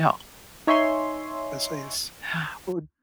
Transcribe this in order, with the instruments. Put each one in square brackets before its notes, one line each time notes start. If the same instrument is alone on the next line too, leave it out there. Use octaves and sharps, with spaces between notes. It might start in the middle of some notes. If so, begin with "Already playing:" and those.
[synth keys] D#4 C#5 E5 G#5 C6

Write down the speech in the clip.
har. Precis. Och,